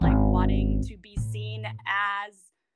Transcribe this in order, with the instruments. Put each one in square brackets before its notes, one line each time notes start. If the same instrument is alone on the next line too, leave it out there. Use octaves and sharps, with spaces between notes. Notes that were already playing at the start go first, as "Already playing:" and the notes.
[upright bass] G#1 C#4
A2